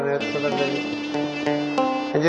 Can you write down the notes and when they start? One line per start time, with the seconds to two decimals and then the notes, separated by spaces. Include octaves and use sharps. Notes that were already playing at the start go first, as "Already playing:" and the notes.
Already playing: A#3
0.21 A2 D4
0.47 F#3 A#3
0.57 C4
0.68 D4
0.83 A2
1.14 D3
1.46 D3
1.78 C4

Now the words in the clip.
నేర్చుకోవడం జరిగింది. అంటే